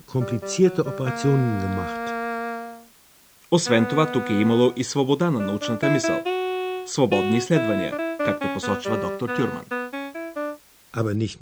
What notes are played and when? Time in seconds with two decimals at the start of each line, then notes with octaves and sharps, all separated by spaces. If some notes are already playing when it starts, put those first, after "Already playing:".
0.21 G3
0.42 G3
0.63 F#3
0.86 G3
1.07 A#3
3.67 B3
5.40 D4
5.61 D4
5.83 E4
6.04 E4
6.26 F#4
7.12 F#4
7.55 E4
7.92 D4
7.98 E4
8.19 D4
8.41 C#4
8.63 B3
8.85 G3
9.28 B3
9.71 B3
9.93 C#4
10.14 E4
10.36 D4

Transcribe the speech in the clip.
komplizierte Operationen gemacht. Освен това, тук е имало и свобода на научната мисъл. Свободни изследвания, както посочва доктор Тюрман. Aber nicht